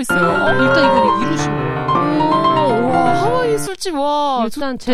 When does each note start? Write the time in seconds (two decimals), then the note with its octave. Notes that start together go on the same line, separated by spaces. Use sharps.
0.09 F3 F6
0.22 E6
0.29 G2
0.35 F6
0.47 C3 G6
0.59 F6
0.66 F2
0.71 F6
0.83 G3 A#5
0.96 A#5
1.02 A2
1.08 C6
1.21 D3
1.39 D2
1.57 C3
1.76 D2
1.88 C6
1.95 F3 D6
2.13 D3
2.20 A#5
2.31 G3 C6
2.44 C6
2.50 C3
2.56 A#5
2.69 F3 F5
2.88 A2
2.93 F5
3.06 C3 F5
3.25 E2
3.43 D3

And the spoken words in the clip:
있어요. 어, 일단 이건 이루신 거예요. 오, 와 하와이 술집 와 일단 좋다.